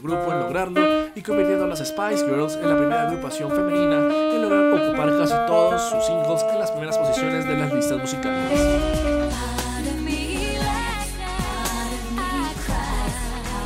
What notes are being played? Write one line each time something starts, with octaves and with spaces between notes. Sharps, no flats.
F3
F3
D#4
D4
D#4
D4
D#4
D4
A#3
C4
D#4
D4
D4
D#4
D4
D#4
C4
D4
A#3
A3
A#3
A3
A3
C4
C4
D4
C4
C4
D4
D#4
D4